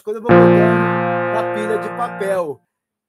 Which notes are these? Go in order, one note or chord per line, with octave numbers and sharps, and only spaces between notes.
A#2 F3